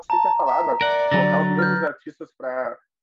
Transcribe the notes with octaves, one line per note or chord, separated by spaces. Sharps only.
A5 A#5
E5
A#4 D5 F#5
D3 F#3 A6 A#6
B4 F6 G6